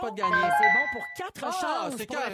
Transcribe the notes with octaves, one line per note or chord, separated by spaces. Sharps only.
C6
G6
F5
G#5
B6